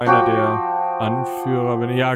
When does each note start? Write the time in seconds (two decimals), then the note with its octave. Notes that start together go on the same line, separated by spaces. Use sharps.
0.06 F3 F#4 G5 D6